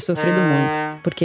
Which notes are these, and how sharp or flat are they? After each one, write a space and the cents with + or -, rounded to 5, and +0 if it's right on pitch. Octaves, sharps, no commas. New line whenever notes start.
D#3 -30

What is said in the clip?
sofrido muito, porque